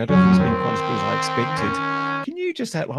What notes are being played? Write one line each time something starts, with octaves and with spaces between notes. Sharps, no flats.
F#3 C#4
F#3
D#3 C4
D#3 C#4